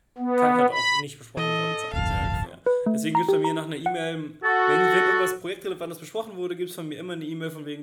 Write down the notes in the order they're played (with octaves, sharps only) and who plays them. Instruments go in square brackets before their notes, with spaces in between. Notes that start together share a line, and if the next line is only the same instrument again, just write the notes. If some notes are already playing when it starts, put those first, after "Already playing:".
[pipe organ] B3
B5
[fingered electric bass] E3 [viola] A4 [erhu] D#5
[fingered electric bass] D1 G1 F2 [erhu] F5 [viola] A5
[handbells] B4
A3
A#5
G4
A#5
F#5
[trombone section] F#4 [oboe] A4